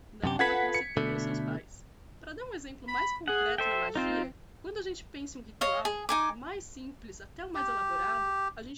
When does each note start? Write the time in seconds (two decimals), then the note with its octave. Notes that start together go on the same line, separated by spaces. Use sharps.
0.24 F#2 C3 G4
0.39 F4 A4 B4 F#5 G#6 B6
0.74 C#7
0.97 B2 D3 A3
2.87 B5
3.28 G#4 F#5
3.58 A4 C5 E5 G5
3.95 C4 D#4 F4 C5
5.61 C#5 D#5 F5
5.85 G#4
6.09 D#4 G#5 D6
7.55 G4